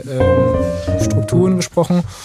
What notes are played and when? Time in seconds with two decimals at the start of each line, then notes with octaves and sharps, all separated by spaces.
0.20 F#2 C5
0.28 F2
0.37 F#2
0.54 F2 D5
0.87 F#2 D#5
1.01 A2
1.10 G#2
1.32 B2